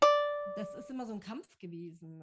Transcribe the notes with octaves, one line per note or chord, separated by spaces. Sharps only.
D5